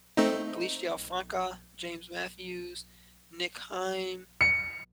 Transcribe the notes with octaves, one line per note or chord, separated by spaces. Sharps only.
A3 C4 D#4
C#7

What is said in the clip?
Glaico França, James Matthews, Nick Hein,